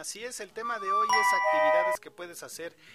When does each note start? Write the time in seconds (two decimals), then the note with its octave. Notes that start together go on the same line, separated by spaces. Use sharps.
0.62 D6
1.09 G5 B5 B6
1.44 D#5 G5 A5